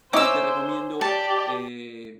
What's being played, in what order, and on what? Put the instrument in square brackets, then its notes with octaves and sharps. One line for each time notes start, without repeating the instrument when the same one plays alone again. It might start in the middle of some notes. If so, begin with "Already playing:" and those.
[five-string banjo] C#4 D#4 E4 [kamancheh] C5 [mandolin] D6 E6
[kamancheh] G4 D5 [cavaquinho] A5